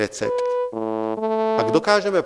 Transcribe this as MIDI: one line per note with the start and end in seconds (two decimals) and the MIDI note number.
0.22 0.66 71
0.73 1.14 45
1.17 1.78 57